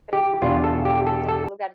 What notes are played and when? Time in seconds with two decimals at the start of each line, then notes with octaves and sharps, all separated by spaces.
0.13 G4
0.42 E2 B2 B3 D4 F4
0.64 A4
0.85 G4
1.07 A4
1.29 A4